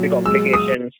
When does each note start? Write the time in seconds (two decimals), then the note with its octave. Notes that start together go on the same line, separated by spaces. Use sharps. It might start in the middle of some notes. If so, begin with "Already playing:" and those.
Already playing: A#2 F#3
0.25 G#3 E6
0.53 D#6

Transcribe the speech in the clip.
the complications